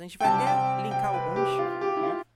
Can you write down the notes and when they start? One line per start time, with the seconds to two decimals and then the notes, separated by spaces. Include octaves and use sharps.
0.20 G5
0.24 C3 G3 C4 A5
0.47 G5
0.91 G5
1.14 B4
1.36 G4
1.59 F4
1.81 G4
1.97 E4
2.03 F4